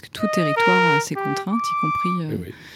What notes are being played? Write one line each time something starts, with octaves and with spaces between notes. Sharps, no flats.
D#5
A#4
G4
D6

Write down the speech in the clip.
que tout territoire a ses contraintes, y compris euh,